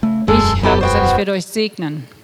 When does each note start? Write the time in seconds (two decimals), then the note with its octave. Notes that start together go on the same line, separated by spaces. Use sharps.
0.03 C#3 A3
0.28 E1 F#2 G#3 A4
0.63 B3 D#4 E4 G4 A4
0.81 B3 F#4 C5 D5 G5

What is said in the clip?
Ich habe gesagt, ich werde euch segnen.